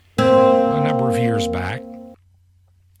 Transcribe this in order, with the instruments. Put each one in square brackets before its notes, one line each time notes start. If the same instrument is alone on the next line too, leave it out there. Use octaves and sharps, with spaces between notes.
[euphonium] A#3 [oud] C4